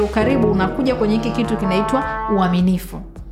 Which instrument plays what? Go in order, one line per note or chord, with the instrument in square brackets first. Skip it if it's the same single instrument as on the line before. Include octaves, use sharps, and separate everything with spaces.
[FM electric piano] E2 B2 G#3 [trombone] F#3
[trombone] A#2 [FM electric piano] D#3
[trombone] A3